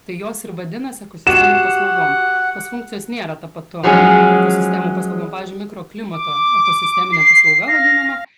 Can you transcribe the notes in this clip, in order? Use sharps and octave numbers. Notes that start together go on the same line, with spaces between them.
F#4 G4 F#5 E7
F3 F#3 G#3 C#4 G#4
D6
C7
F5 A#6